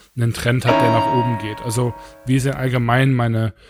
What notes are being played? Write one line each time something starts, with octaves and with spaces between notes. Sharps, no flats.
D#3 C#4 E4 A#5